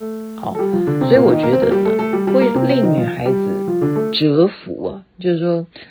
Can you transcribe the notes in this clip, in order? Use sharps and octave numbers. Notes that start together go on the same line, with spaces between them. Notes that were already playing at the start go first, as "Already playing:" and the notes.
Already playing: A3 A4
A4
G3 G4
F3 F4
D3 D4
C3 C4
A#2 A#3
D#3 D#4
A#3 A#4
C4 C5
A#3 A#4
G3 G4
A3 A4
A3 A4
G3 G4
G3 G4
A#3 A#4
C3 C4
C3 C4
D#3 D#4
F3 F4
G3 G4
F3 F4
D3 D4
A3 A4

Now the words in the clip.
好，所以我觉得呢，会令女孩子折服啊，就是说，